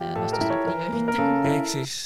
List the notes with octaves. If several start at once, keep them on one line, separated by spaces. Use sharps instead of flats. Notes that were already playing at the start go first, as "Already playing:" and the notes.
Already playing: F4 G4
A2 A4
A#4
E4
C#5
E3 A#4
A#3
A#4
C#3 A4
E4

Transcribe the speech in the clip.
see vastus tuleb õige või mitte. ehk siis